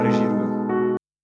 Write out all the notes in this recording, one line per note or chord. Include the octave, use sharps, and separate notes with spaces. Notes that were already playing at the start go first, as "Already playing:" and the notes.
Already playing: B2 G#3 D#4 A4
F#4